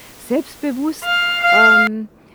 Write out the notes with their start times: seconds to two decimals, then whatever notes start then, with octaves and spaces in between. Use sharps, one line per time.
1.03 F5
1.42 F5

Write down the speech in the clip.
Selbstbewusst ähm,